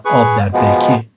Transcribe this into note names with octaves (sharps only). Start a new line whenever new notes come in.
G#4 B4 C#6
B2 F3 G#3 B3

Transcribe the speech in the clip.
آب در برکه